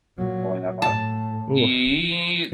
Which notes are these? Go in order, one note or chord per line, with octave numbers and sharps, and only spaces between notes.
A#2 F#3
A2 A5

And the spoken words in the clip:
o en la rara, Uh, y...